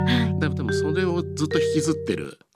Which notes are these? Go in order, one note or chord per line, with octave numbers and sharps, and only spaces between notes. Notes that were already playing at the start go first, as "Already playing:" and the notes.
Already playing: F#2 D3 F#3
G4
A#4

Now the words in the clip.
はい。はい、だからそれをずっと引きずってる